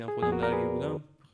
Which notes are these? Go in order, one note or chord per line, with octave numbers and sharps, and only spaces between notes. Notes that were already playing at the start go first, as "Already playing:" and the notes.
G#4
F2 F3 B3 G#4
F#4 A#4
A#4 D5
G#4 B4